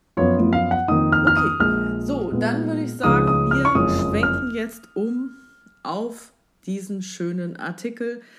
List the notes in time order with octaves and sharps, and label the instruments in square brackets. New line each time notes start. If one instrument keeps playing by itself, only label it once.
[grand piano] F#2 F3 B3 F4 C#5
F5
F#5
F2 D#3 A#3 D#4 D#6
F6
F6
D#6
A#1 A#2 G#3 F6
A#2 G#3 B3
C#2 C#3 F3 G#3 D#4 D#6
D#6
F6
C#6
F#1 F2 F3 G#3 C#4 D#6
D#6
F6